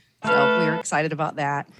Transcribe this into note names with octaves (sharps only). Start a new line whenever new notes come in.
A3 A4 B4 F5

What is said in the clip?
So we are excited about that.